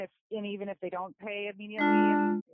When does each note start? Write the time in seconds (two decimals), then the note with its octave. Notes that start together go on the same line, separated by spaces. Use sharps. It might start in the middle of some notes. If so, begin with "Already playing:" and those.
1.79 G#3 D4 F4